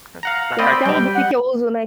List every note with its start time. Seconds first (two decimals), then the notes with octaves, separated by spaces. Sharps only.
0.23 F5 F#5 A#5
0.59 C4 D5 D#5 B5
0.86 G3 G5
1.15 F#5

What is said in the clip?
Da Tem até um cartola. gif que eu uso, né?